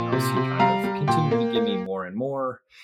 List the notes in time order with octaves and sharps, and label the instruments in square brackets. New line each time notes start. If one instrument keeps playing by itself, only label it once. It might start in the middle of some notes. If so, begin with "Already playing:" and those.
Already playing: [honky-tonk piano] A#2
C3
C3
G3 F5 A#5
G3
A#2 G5
A#3
A#3